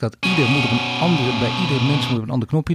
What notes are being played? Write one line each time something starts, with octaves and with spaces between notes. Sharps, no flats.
B2 C#4